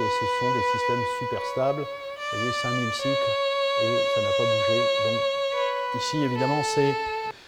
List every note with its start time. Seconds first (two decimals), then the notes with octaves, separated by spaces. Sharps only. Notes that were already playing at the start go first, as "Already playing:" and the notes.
Already playing: B4
1.34 C#5
2.18 D5
3.01 C#5
5.53 B4
6.37 A4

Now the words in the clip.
et ce sont des systèmes super stables, vous voyez 5000 cycles, et ça n'a pas bougé. Donc ici, évidemment, c'est